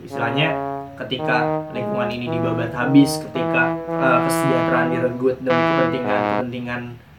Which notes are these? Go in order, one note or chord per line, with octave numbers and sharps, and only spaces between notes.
C#3
D#3
G#3
E3
D#3
E3
E3
E3
G#2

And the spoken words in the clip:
Istilahnya ketika lingkungan ini dibabat habis ketika uh, kesejahteraan diregut demi kepentingan kepentingan